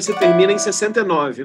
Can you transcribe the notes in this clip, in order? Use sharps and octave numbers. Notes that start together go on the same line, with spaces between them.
E4 C#5 D5 F#5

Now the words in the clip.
se termina em 69,